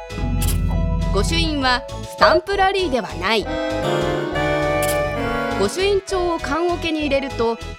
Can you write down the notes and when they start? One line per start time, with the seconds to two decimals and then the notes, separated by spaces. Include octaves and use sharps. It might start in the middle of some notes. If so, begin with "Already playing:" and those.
0.18 F#1 E2
3.46 C4 D#4 E5
3.83 D3 G#3 A#3 D#4 F4 F#4
4.35 D3 D5 F#5
5.16 A#3 C#4 B4